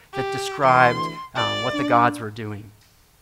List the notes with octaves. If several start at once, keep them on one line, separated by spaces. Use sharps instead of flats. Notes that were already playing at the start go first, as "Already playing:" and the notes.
G4
D2 E3 C6
G#1 D5
D4